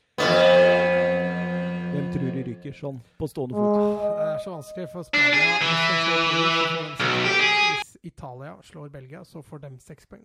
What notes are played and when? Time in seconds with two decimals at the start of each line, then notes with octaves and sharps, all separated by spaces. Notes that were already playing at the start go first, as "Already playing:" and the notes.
0.18 F2 A2 B3
3.53 G#3
3.97 D#5
5.14 D4
5.34 G#4
5.62 E3
7.00 B1
7.25 G4
7.41 G#4